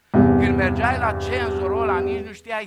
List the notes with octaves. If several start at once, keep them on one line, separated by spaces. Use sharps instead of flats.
E2 G2 C3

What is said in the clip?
Când mergeai la cenzorul ăla, nici nu știai